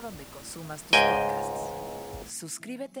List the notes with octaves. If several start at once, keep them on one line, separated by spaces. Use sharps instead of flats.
C#2 G#2 D#5 G5 G#5